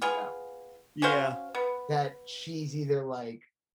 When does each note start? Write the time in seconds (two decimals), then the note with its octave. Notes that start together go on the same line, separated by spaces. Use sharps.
0.02 B3 F4 G#4
1.02 C#4 F#4 C5 F5
1.55 B3